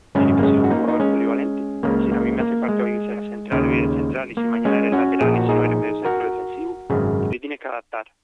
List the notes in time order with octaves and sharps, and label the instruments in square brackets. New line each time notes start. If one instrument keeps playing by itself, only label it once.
[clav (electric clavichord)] G#1 F#2 C#3 G#3 C#4
A#3
G#3 C#4
F#4
A#3 D#4
D#4
G#3 C#4
C#2 C#3 A#3
A#3
A#3
G#3
D#2 C#3
A#3
G#3 C#4
C#4 F#4
A#1 A#2 G#4
F#4
D#4 G#4
F#4 A#4
G#1 F#2 C#3